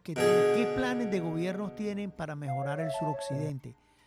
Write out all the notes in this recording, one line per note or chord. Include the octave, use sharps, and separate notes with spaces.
B2 D3 G#4
F5
C#5
E5
A5
C#5
B2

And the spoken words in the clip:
que tienen, qué planes de gobierno tienen para mejorar el suroccidente.